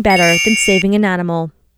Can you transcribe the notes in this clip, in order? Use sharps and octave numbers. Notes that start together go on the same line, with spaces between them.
C#7
F7
D7
F7